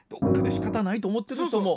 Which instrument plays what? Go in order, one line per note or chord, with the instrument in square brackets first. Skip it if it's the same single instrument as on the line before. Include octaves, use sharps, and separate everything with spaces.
[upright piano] G#1 F#2 D#3 F#3